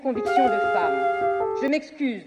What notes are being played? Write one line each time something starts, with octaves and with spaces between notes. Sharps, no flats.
G#4
G4 F5
F#5
G#4 F5
G#4
G4
G4
A4